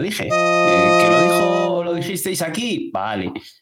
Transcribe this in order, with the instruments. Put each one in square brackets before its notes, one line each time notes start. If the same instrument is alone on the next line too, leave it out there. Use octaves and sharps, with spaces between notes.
[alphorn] F3 [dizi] D#5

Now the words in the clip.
dije. Eh, que lo dijo, lo dijisteis aquí, vale.